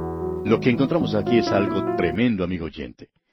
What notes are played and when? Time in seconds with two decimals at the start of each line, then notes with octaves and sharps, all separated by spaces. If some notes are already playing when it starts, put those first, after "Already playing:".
Already playing: E2 F#4
0.20 F#3
0.47 G#1
0.73 E3
1.01 G#1
1.26 F#3 F4
1.47 E4
1.53 A#2
1.67 E4
1.79 F#3
1.87 F4